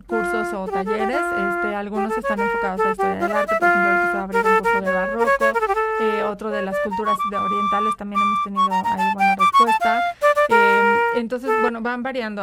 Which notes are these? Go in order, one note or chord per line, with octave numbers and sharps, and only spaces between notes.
F4
A4
G4
A4
G4
F4
G4
A4
C#5
A#4
A4
G4
F4
E5
D5
E5
F4
A#4
A4
A#4
C#5
A#4
C#5
C#5
A#4
A4
G4
A4
C#5
D5
A#5
C#6
D6
D6
D6
C#6
A#5
A#5
A5
G5
D6
C#6
A5
F5
D5
D5
A#4
A4